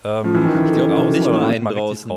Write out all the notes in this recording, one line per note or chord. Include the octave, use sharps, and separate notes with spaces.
F3 C#4
E3
D#3 C#4
E3
A4
C#4
F#4
A#3